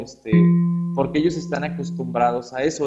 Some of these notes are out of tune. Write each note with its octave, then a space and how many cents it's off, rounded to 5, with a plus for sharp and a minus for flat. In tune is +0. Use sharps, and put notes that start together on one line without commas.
F3 -25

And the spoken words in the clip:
Este, porque ellos están acostumbrados a eso.